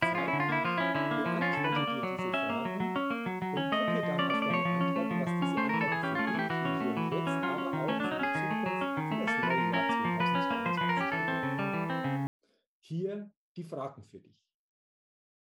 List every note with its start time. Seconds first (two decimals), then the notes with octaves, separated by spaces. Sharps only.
0.02 F3 E4
0.15 C#4 F4
0.28 E4
0.33 D3
0.40 F4
0.49 A#3 E4
0.65 F3 F4
0.78 C#4 E4
0.95 D3 E4
1.11 A#3
1.26 F3
1.41 C#4 F4
1.53 D3 A4
1.64 B4
1.72 A#3 D5
1.87 A#3
2.03 F#3
2.19 F#3
2.33 C#4 E5
2.50 A#3
2.65 F#3
2.80 F#3
2.96 C#4
3.10 A#3
3.26 F#3
3.42 F#3
3.57 C#4
3.72 A3 D#5
3.88 F3
4.03 F3
4.19 C#4 D5
4.30 D5
4.34 A3
4.42 D5
4.50 F3 C#5
4.65 F3
4.81 C#4
4.96 A3
5.11 F3
5.27 F3
5.42 C#4
5.57 A3 C5
5.69 E3 A#4
5.81 A4
5.88 E3 G#4
6.03 C#4 G4
6.15 A3 F4
6.27 G#4
6.34 E3 G4
6.50 E3 F#4
6.65 C#4
6.80 A3
6.97 E3
7.12 E3
7.27 C#4
7.43 F#3 F4
7.58 C#4
7.73 D#3
7.88 A3 C#4
8.00 F#3 D4
8.11 D#4
8.19 C#4 G#4
8.35 D#3
8.51 A3
8.66 F#3
8.81 C#4
8.97 D#3
9.12 A3
9.27 A#3 A4
9.43 F3 B4
9.50 A#4
9.58 F3
9.73 C#4 A#4
9.89 A#3
10.05 F3
10.20 F3 B4
10.35 C#4
10.50 A#3
10.66 F3 C5
10.77 F3 B4
10.89 A#4
10.97 C#4 G4
11.12 E3 A4
11.28 C4
11.43 C#3
11.59 G3
11.74 E3
11.90 C4
12.04 C#3